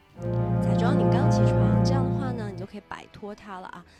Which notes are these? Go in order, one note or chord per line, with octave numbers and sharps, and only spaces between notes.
B1 A#2 F3 G#3